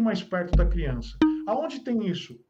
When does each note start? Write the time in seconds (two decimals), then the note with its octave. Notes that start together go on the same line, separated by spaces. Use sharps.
0.53 G1
1.22 D#4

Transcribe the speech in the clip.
mais perto da criança. Aonde tem isso?